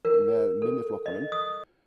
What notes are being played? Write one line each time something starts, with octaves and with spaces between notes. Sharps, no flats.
A#4
A4
D#5
D#6